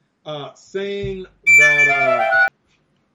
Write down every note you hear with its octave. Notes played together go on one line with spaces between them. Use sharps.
D7
A6
D7
F5
E5
G5
F#6